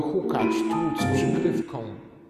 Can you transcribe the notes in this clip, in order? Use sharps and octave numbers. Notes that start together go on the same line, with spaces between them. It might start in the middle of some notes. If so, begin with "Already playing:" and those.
A#3 E4 F#4 G4
A3 E4 F4 B5 D7 D#7
G#5 A5 D#6
G1 C2 C3 F5 A6 D7
C3 G#4 C5
B2 E3 F#3 A3 G4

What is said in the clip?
hukać, tłuc przykrywką.